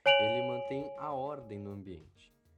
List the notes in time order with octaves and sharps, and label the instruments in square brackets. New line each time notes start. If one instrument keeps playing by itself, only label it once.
[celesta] C#5 G#5 D7 F7 F#7